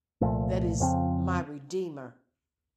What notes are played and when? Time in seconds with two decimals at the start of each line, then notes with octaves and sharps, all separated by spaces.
0.21 C2 A#2 F3 A3
0.80 F2 C#3 F3 C4